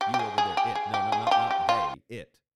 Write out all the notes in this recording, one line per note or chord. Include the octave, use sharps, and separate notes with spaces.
G4
G4
G#4
G#4
G4
G#4
G4
G#4
F4
G4
G4
F4